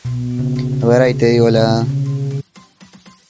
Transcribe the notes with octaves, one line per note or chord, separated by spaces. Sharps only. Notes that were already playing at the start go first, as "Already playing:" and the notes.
B2
C#3
C#3
B2
C#3
B2
D3
C#3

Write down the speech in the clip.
A ver, ahí te digo la.